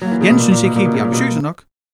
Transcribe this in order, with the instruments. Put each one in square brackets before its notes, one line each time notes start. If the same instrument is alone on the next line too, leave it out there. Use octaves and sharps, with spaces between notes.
[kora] F#3 [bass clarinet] A#3
[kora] E3
C#3
B2
A#2
A#2
B2
[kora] A#2 [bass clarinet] A#3
[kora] B2
C#3
A#2
B2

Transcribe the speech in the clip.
Jan synes ikke helt, vi er ambitiøse nok.